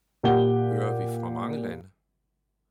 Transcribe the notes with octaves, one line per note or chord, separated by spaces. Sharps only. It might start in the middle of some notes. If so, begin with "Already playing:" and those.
A#2 G4 F#5 G7